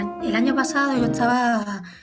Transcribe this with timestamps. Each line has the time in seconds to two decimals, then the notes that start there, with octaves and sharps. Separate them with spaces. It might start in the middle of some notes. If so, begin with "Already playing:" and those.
Already playing: C#2 F3 F4
0.20 E4
0.44 D#4
0.95 C#2 C3 D#3 D#4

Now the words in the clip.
el, año pasado yo estaba